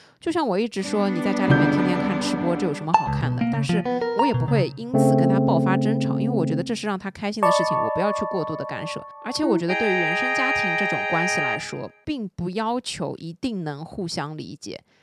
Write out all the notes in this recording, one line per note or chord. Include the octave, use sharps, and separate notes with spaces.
G3 B3 D4
C#2 D3 G6
A5
C#2
B2
A#3
C#3
F3
B3
A#4
A#5
B2
C#3
C#3 A3 C4
D5 D#5 A5 B5 C#6
E4
G#4 D#5 G5 A#5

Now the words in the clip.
就像我一直说，你在家里面天天看吃播，这有什么好看的？但是我也不会因此跟他爆发争吵，因为我觉得这是让他开心的事情，我不要去过度的干涉。而且我觉得，对于原生家庭这种关系来说，并不要求一定能互相理解。